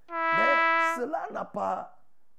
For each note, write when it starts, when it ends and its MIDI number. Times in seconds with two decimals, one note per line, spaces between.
0.11 0.96 64